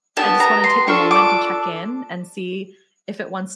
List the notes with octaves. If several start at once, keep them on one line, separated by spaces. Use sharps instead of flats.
B3 E4 G4 A5
A#5
C6
D4 F4 A4 C#6
D6